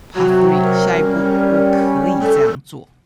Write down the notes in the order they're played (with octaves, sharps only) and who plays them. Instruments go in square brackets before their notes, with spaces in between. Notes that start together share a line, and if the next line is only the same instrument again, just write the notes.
[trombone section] C3 F#3 [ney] F#4
[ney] A#4
[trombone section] G3 C#4
[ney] A4